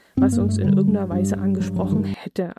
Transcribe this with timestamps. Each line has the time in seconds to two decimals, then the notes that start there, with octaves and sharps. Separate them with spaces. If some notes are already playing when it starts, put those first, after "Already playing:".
0.17 G2 C4
0.32 A#3
0.40 G2
0.49 A3
0.64 D3 G3
0.88 G2
1.11 G2
1.36 G2
1.60 G2 F#3
1.76 F#3
1.83 G2
1.92 D#3